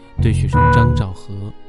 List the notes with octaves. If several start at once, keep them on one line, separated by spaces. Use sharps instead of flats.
F1
D#2 A#2 D3 B4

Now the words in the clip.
对学生张兆和